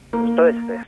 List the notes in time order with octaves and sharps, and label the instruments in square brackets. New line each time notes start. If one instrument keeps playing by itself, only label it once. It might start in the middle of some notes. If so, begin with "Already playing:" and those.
[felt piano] A#3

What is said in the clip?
esto es,